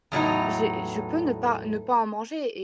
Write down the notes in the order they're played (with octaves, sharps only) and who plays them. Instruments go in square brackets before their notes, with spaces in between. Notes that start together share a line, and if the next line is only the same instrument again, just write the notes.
[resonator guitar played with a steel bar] E2 A2 F#3 D#4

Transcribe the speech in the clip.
je peux ne pas, ne pas en manger.